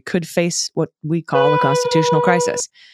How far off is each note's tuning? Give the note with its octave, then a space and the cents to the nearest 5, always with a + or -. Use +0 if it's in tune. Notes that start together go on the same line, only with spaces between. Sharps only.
B4 +0
B4 -25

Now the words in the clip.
could face what we call a constitutional crisis.